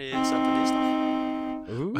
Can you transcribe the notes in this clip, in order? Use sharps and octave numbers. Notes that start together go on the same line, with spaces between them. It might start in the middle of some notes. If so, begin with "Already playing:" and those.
C4 D#4